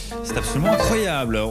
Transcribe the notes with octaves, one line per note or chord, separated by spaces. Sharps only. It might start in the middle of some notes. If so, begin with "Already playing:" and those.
A#3
A2
A#3
E3 E5
D5
C5
A2 D5